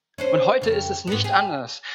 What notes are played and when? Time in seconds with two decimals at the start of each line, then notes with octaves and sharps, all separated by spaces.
0.18 C#4 D4 C5
0.62 F2 C#3
1.07 G#2 B3
1.24 G4 G#4